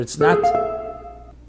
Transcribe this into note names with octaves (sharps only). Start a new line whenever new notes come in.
A4
G#4
F5
E5